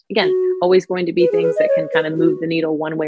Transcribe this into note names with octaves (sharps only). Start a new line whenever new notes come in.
F#4
B4
G#4
B4
D#5
C#5
B4
F#4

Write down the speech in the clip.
Again, always going to be things that can kind of move the needle one way